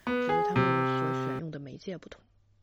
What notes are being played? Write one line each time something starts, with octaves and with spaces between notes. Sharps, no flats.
B3
G#4
C3